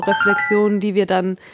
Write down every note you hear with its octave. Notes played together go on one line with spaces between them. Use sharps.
A5
G6
F6
G#5
B6